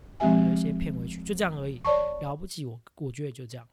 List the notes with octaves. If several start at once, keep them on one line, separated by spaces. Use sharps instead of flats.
F3 G#3 C4 G4 E5 G#5
C#5 D5 A5 C#6